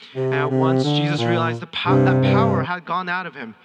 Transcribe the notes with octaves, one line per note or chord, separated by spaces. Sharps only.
C3
C3
D3
A#2
G2 C3
G2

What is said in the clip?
And at once Jesus realized po- that power had gone out of him.